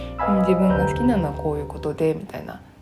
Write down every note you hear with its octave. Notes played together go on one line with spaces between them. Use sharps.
B4 D#5 F5 G#5 B5 E6
D2 G4 B4 A#5 G6